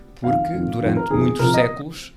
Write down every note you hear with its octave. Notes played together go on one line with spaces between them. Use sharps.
F2 D#3 F5
F2 D#3
F2 D#3
A#4
F2 D#3 G#4
C2 A#2 F3 A#4
D#5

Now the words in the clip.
porque durante muitos séculos